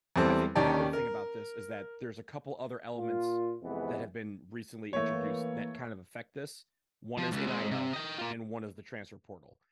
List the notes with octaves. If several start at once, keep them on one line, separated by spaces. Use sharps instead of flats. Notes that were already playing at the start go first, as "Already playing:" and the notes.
E2 G3 C4 A4
D#2 D#3 C#4 G4 D5 A5
A#4
A#2 F4
F2 C3 E3 G#3 B3
E3 A3 A#3 C#5
F3
C#2
G#3 C4
C3
D#5 G5
A#3 F4